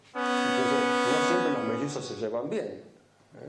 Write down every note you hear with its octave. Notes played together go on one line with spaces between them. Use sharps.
B3 C#4